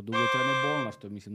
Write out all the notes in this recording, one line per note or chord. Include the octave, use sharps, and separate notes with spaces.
C5 D6